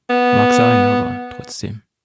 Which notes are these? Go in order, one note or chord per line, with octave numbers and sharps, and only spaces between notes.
B3